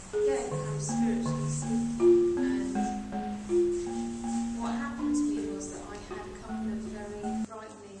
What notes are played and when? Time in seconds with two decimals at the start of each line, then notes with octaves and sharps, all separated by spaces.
0.13 G#4
0.52 D3
0.89 A#3
1.26 D3
1.62 A#3
2.00 F4
2.37 C4
2.75 G#3
3.12 G#3
3.49 F4
3.87 A#3
4.24 A#3
4.62 A#3
4.99 D4
5.37 A4
5.73 F#4
6.11 F#4
6.49 A3
6.86 F#4
7.23 A3